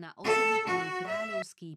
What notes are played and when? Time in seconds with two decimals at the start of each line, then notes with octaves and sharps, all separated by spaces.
0.24 A4
0.67 F#4
1.06 E5